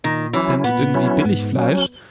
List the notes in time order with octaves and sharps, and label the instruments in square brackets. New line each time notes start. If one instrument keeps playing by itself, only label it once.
[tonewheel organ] A#2 [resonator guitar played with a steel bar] D#3
[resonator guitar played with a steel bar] E3 [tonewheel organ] F#3 C#4 E4
[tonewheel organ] A#2 [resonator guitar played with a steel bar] B3
[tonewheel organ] F#3 C#4 E4
G#2
F#3 C#4